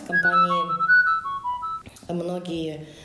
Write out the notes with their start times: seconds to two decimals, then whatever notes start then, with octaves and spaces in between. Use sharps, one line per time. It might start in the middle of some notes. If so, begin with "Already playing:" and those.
0.12 G#6
0.23 F#6
0.31 E6
0.50 C#6
0.68 E6
0.79 E6
0.88 F#6
1.06 E6
1.24 C#6
1.44 B5
1.62 E6